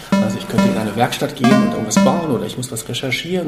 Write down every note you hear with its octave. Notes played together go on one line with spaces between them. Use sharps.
G3
G3
A#3
G#3
G3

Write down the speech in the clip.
Also ich könnte in eine Werkstatt gehen und irgendwas bauen oder ich muss was recherchieren